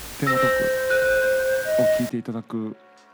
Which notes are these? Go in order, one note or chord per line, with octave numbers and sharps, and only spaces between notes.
C5 E6 A#6
F#6
D#5